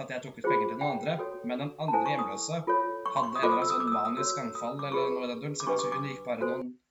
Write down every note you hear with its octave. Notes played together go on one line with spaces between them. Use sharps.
F4 G#4 C5
G5
F#4 A4 C#5
A5
E4 A4 C5 G#5
C#6
D#6
F4 A4 C#5
C#6
C6
C#6
D#6
F4 A4 C5 D6
D#6
E6
D#6
D6
E6
D#6
D#6
F#4 A4 C#5 E6
D#6
D#6
D6
F4 G#4 B4 C#6
D6
D4 G4 B4 C#6
D6
D6
F#4 A4 C5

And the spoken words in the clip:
at jeg tok ut penger til noen andre. Men den andre hjemløse hadde en eller annen sånn manisk anfall eller noe i den duren, siden altså, hun gikk bare noen,